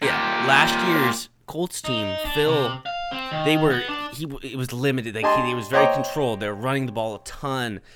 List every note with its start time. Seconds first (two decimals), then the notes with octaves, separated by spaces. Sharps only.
0.02 A#2 G4
1.84 D#4
2.25 D4
2.47 C3
2.86 F5
3.11 C4
3.31 D#3
3.70 B3
3.88 D4
5.22 D4 G4 D#5 G#5 A5 C6
5.72 C5 C#5 D#5 G5 A#5 D6